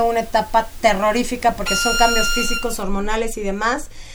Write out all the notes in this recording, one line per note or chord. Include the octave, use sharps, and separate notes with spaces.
F6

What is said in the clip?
una etapa terrorífica porque son cambios físicos, hormonales y demás.